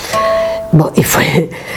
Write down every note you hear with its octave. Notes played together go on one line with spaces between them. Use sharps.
A3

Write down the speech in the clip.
Bom, e foi,